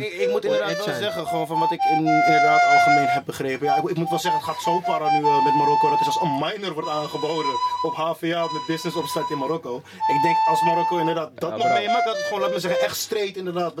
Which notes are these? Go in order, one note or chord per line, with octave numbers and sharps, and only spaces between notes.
B4
C5
D5
D5
E5
F5
A5
G5
F5
G5
G5
A5
B5
A5
F5
G5
A5
B5
B5
A5
F5
F5
D5
C5
C5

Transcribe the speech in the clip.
ik, ik moet inderdaad wel zijn. zeggen, gewoon van wat ik in, inderdaad algemeen heb begrepen. Ja, ik, ik moet wel zeggen, het gaat zo para nu eh, met Marokko. Dat is als een minor wordt aangeboden op HVA met business opstart in Marokko. Ik denk als Marokko inderdaad dat Ja, nog meemaakt, dat het gewoon, laat me zeggen, echt straight inderdaad.